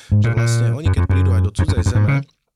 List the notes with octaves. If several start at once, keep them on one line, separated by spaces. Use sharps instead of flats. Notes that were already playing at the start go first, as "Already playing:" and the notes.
G#2
A#2
A#2
F#2
F2
F#2
F2
F#2
F2
F#2
G#2
C#3